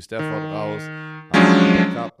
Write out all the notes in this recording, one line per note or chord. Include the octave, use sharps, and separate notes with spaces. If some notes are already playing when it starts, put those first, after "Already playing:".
D#3
F3 F#3 G#3 C#4 D4